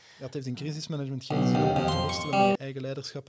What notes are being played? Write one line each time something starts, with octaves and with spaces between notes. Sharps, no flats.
B1
D#2
F2
C6
C#6
G3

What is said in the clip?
Ja, het heeft in crisismanagement geen zin om nog te worstelen met je eigen leiderschap